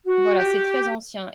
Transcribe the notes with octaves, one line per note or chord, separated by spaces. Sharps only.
F#4
G4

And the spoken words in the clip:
Voilà, c'est très ancien.